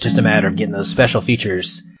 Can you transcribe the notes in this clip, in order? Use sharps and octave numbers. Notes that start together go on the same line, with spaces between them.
E3 F3 G#3 C#4